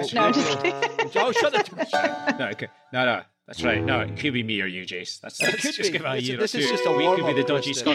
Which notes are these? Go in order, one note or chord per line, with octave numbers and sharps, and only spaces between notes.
C#3 D#6
D4 F#5 G5
E2
G#2
G#6 B6 D#7
F#4 B4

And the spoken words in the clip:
We'll- No, we'll- just Oh, shut the door. No, okay. no, no. That's right. No, it could be me or you, Jace. That's, It that's could just be. give it a This is- year this or is just a we could be the dodgy Kristen.